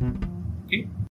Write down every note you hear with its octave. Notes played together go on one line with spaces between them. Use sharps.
B2
G2
F#3
F3